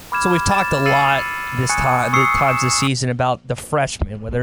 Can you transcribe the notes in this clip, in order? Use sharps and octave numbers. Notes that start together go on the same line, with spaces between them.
B5 D6 F6 G#6 E7
A6 E7
E6 A6 C7 C#7 D#7 F#7
G#5 C#6 D#6 F#6 G#6 C#7
C#6 D#6 E6 C7 C#7
E7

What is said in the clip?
So we've talked a lot this time, the times this season about the freshmen, whether